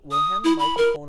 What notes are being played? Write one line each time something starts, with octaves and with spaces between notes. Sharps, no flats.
D#6
E4
B5
A#4